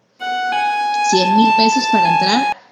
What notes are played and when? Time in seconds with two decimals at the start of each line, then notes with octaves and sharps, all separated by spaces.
0.21 F#5
0.52 G#5
1.13 A5
1.74 A5
2.04 G#5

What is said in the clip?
100 mil pesos para entrar,